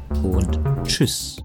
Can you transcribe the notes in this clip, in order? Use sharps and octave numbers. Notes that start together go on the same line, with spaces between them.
D2
C#2
D#2
C#3
F1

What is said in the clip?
und tschüss.